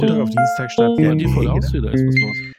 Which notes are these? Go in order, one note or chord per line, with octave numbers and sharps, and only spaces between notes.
A3
F5
A#3
D#3
C2
C3
C7